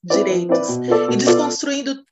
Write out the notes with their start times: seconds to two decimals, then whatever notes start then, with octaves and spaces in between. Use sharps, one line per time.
0.10 C4 E4 B4 D5
0.31 F3
0.49 C4 E4 B4 D5
0.68 B2
0.88 B3 F4 A4 D5
1.08 B2
1.27 B3 F4 A4 D5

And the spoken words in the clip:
direitos e desconstruindo